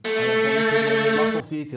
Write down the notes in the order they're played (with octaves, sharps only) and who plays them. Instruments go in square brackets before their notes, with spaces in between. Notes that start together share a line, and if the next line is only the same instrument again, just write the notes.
[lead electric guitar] A3